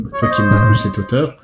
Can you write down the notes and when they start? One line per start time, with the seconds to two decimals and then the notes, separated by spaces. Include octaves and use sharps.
0.14 C#5
0.23 D#5
0.31 C5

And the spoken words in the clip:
toi qui aimes beaucoup ouais. cet auteur.